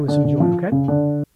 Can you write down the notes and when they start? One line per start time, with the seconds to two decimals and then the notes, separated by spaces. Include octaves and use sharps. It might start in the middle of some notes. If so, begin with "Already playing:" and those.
0.08 D3
0.25 D3
0.40 F3
0.72 C#3
0.88 D3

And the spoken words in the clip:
with some joy, okay?